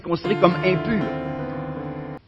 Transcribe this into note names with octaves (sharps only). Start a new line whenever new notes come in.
D3 F4
D#2 F4
E4
D3
D#2 C4
D3
B3
D#2
D3